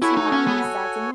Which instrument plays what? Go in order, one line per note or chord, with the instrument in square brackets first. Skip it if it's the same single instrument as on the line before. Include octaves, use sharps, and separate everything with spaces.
[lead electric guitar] E4 [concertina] F#4 A4 C#5 G#5
[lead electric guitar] D#4
C#4
B3